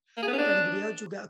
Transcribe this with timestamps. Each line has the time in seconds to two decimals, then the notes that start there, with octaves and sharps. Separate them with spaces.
0.17 A#3
0.22 G#4
0.28 B3
0.33 C#4
0.38 D4